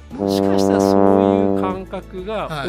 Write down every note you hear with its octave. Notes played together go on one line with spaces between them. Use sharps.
G2